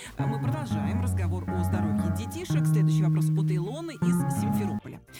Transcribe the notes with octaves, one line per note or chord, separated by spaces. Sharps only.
C#3
A#2
G#2
F#2
F#2
G#2
F#2
D#3
F3
C#3
G#2
G#2